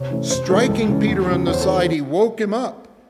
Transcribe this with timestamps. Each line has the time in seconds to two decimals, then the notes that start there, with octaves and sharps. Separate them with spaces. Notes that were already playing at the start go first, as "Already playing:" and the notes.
Already playing: C3 C#5
0.11 E3 A3 C#4
0.30 C3 C5
0.50 E3 G#3 C#4 A4
0.69 C#2
0.88 C#3 E3 G#3 C#4
1.07 E2
1.26 C#3 F#3 C#4
1.47 E2 C#5
1.53 C5
1.61 A4
1.65 D#3 F#3 C5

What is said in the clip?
Striking Peter on the side, he woke him up